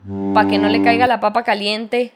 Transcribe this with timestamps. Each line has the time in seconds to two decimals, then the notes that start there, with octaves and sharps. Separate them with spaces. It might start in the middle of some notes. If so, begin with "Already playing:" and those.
0.01 G2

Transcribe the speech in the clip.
pa que no le caiga la papa caliente.